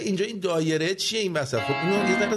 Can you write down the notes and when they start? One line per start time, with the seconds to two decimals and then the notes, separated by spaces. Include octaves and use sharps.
1.57 C#4 E4 F5 C7
1.96 F2 E3 A#3 B3 C5 D#5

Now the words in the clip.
اینجا این دایره چیه این وسط؟ خب اونو یه ذره